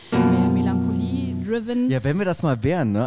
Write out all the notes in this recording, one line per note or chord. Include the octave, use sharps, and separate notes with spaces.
F#2 B2 F3 A#3